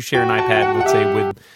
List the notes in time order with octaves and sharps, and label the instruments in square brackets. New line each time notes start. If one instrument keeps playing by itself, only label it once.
[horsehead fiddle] F#4 [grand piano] G5
[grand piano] A5
G5
F#5
F#5
[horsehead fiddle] G4 [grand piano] E5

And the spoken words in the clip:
share an iPad, let's say, with